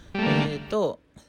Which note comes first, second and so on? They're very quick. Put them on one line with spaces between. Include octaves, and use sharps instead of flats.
G3 A3 A#3 D3